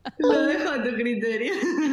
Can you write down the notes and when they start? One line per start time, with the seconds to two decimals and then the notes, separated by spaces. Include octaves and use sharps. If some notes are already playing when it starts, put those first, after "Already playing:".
0.24 B4
0.29 A4
0.35 D#4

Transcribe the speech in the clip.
lo dejo a tu criterio.